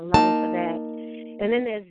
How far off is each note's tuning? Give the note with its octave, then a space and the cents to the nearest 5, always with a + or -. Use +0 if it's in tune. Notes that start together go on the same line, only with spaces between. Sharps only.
A#3 +0 D#4 +0 A5 +0